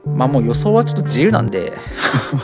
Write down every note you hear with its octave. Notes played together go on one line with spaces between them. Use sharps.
D3
A#2